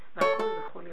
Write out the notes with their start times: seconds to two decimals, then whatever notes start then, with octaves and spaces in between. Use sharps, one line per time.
0.21 A4 C#5
0.39 A4